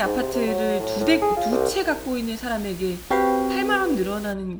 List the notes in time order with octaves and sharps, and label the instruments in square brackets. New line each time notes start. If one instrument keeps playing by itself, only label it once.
[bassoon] G#2
C3
C3
F#3
A2
A2
G#4
F4
C2
[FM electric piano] C4 B4 [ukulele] F#4 G4 F5